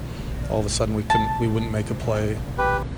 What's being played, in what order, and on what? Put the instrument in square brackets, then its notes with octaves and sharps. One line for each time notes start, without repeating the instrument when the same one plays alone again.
[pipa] A5
[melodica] G4 B4